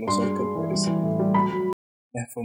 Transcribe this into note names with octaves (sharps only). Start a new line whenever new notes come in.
G2 C6
G#3
G#3
E3
G3
E3
A2
G3
F#3 B5
F#3